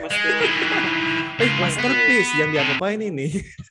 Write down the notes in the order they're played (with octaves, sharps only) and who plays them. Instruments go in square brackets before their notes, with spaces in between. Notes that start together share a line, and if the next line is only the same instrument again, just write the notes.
[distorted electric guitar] G#3
D#3 E3
C#2 F4
B3
C3 A4